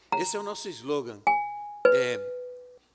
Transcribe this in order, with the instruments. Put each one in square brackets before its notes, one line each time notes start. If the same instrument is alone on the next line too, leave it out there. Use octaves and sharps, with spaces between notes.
[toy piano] A#5
G#5
B4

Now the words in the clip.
Esse é o nosso slogan, é,